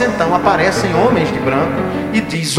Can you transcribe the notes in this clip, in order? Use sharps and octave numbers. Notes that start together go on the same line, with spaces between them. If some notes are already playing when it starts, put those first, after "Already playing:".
Already playing: F#1
G#3
D3
D#2
D#2
A#2
A#3
F2
G#3
F#2
F#1
F#3
D4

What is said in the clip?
então aparece em homens de branco e diz: